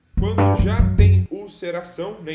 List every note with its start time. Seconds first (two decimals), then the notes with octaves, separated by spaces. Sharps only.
0.17 F#2
0.38 G2
0.59 F#2
0.79 F#2
0.99 F#2